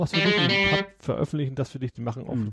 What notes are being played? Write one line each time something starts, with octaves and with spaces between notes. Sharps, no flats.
G3
G#3
F3
G3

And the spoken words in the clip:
was für dich, die Mhm. Pub veröffentlichen das für dich, die machen auch Mhm.